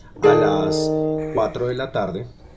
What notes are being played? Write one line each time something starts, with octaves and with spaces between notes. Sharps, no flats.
D#3 G#4 A4 D5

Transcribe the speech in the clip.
a las 4 de la tarde,